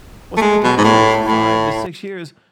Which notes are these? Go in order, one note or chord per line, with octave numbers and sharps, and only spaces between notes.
A3
G#3
B2
G#2
A2
A2